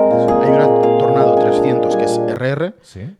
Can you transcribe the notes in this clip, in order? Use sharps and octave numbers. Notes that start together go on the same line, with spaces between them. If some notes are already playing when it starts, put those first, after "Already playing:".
Already playing: G#3 C4 A#4
A#2
A#2 G#4
G#3
A#2
A#2 F5
A#2
G#3
D4 G#5
D4
D4
G3 G#5
A#2